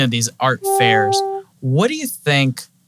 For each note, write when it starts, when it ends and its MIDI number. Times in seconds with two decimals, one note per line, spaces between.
0.62 1.36 67